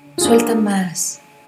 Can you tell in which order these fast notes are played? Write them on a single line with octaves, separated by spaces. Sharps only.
F4 G#4 D4 A#3